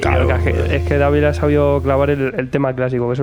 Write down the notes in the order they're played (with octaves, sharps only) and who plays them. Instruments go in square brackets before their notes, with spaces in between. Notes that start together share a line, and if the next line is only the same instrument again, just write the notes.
[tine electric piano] A1 E2 F4